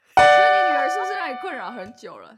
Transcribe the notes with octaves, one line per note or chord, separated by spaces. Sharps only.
D5 F#5